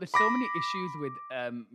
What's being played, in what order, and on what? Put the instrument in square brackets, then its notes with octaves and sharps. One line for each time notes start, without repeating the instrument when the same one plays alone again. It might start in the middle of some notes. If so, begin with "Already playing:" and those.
[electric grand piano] B5 D6 A#6